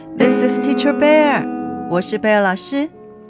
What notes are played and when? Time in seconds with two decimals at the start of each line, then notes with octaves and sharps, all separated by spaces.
0.20 G#3 B3 C4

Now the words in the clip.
this is Teacher Bear. 我是贝尔老师。